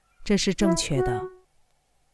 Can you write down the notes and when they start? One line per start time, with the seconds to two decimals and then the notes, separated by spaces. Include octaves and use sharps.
0.60 E4
0.95 F#4